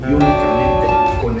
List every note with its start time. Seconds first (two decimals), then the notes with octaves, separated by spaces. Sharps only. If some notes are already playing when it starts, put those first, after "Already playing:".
0.03 C3
0.20 F#3 D4 G5
0.89 F4 A5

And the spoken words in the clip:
y únicamente con